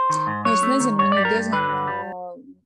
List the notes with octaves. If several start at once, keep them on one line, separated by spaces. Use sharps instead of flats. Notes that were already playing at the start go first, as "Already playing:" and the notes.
Already playing: C5
D#3
G#2
F#3 C#5
A3
D#3
G2 C#5
G3 D5
A#4
G2
D3 B4
G2
G3